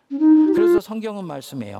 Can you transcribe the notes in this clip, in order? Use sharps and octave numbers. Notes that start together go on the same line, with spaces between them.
C#4
D#4
D#4
G4
F4